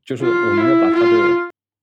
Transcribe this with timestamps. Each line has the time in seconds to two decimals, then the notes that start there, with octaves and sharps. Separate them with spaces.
0.22 F4
0.57 E4
0.95 F4